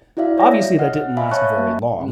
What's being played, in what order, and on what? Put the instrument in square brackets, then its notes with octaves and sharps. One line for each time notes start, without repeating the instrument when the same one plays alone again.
[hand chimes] E4 F#4 D5 E5 F5
C#5 A#6
D#5 F#5 F6
E5 F5 G#5 B5
C#5 D#5 E5 A5 C#6 F#6
A#3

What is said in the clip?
Obviously, that didn't last very long.